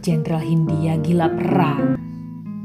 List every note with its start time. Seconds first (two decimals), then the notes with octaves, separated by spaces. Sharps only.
0.10 A#3
0.39 E4
0.67 G2
0.95 A#3
1.23 F4
1.51 C#3
1.79 C4